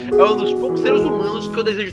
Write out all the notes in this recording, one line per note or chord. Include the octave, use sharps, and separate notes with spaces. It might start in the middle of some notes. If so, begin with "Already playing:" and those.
Already playing: B2
F#4 G#4
F#4
F#4
E3
A4
G#3 G#4
G#3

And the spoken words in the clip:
É um dos poucos seres humanos que eu desejo